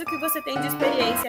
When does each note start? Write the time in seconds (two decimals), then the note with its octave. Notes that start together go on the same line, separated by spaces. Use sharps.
0.07 D6 D#7
0.56 D3 F#5
0.80 D4 D#4 F4 A#4 B4 C#5
1.00 F2 A2 F5 C6 E6 D#7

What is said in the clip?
o que você tem de experiência